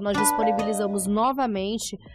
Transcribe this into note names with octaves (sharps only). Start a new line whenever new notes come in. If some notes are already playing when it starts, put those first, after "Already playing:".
D4 B4
D5 F5
D#5